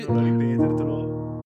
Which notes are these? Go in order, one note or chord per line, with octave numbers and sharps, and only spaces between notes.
A#2 A#3
D#2 D#3